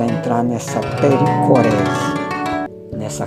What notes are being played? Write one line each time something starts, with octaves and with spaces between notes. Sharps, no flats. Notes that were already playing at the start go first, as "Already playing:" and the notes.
Already playing: A3
E3
C#3
B2
A2
B2
F#3
D3
G4
F#4
E4
D4
C#4
D4
C#4
D4
F#4
E4